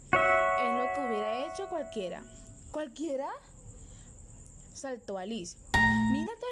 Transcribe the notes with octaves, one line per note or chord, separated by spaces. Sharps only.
F#4 C#5 E5
A#1 A3 A#5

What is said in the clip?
Es lo que hubiera hecho cualquiera. ¿Cualquiera? Saltó Alice. Mírate